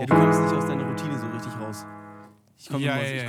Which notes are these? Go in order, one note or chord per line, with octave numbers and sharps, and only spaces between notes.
G#2 E3 G#3